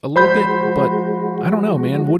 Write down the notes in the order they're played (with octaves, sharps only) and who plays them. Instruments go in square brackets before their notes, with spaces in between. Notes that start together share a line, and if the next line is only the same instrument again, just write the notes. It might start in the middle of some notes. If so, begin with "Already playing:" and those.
[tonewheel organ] F3 G#3 F#4 [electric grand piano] C5 B5 G6